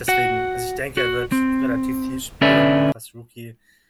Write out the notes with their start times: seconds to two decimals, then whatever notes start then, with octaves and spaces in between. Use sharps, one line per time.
0.08 F#4 F#5
0.97 F#4
1.32 C4
2.41 D3 C#4 A4 B4 D5 E5